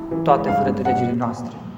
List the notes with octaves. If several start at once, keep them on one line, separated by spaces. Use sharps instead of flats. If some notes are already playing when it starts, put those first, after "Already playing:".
Already playing: E4
E3
G#3
G2 F5
G2
B2 F#5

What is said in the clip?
toate fără de legile noastre